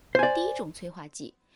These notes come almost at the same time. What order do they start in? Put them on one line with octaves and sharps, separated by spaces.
C5 G#5 D5